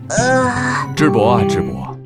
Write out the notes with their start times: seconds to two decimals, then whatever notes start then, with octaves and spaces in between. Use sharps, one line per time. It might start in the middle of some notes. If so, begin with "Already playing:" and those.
0.17 B2 E3 G3
0.56 C#3 B5
0.98 G3 G4 C#6
1.38 C3 E3